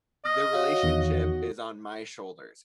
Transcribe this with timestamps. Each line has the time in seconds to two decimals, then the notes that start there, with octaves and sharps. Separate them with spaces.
0.25 D#5 D#6 F6 A#6
0.53 F#4 C#5 F5
0.83 E2 D#3